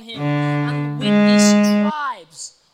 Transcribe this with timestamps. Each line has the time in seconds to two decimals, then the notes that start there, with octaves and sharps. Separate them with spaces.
0.16 D3
1.03 G#3